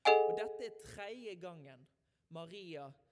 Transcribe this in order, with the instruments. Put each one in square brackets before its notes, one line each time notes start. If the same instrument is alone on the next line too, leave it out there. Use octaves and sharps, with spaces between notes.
[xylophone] G#4 A4 D#5 F#5 G#5